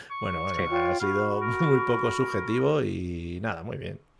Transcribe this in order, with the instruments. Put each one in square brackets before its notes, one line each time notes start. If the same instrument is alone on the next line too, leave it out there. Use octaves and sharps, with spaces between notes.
[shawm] C#6
[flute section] F4 C#5 G5
[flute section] F#4 B5 C#6 [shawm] F5
[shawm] A#4